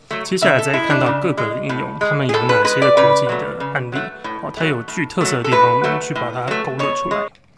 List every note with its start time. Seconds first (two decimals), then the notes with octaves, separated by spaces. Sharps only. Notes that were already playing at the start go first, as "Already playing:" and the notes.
0.11 F#3 A3
0.41 C#3 E5
0.59 A4
0.74 G#3 E4
0.90 D4
1.06 C#3
1.38 G#3
1.69 A2
2.01 G#3
2.29 G#4
2.34 A2 A4
2.49 B4
2.64 G#3 B4
2.82 D5
2.97 C#3 B4
3.29 F#3 A3
3.60 C#3
3.92 F#3 A3
4.24 A2
4.57 F#3 A3
4.88 A2
5.21 F#3 A3
5.44 A4
5.51 A2 B4
5.84 F#3 A3
6.15 A2
6.48 F#3 A3
6.79 B2 C#5
7.11 G#3